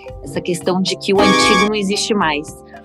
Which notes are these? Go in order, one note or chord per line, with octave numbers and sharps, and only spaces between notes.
C4 D#4 G4 G#4 B4 C#6 D6 G#6